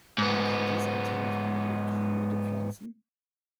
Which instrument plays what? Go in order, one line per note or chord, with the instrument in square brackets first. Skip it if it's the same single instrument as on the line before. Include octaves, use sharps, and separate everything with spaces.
[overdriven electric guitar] G#2 B3